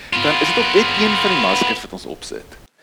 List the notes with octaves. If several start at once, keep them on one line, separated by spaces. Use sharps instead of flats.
B3 F4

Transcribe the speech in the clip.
dan is dit ook net een van die maskers wat ons opsit.